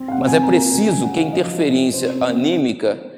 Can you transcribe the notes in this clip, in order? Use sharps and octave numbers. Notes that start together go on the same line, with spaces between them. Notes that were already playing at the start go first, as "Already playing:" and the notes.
Already playing: C4
F5
C3 F#5
G#5
C3
A#5
A#3 A#5
C#3 G#5
G#5
C#3
F#5
C#4
F5
F3 D#5
F4
C#4
C3 C5
C3
C4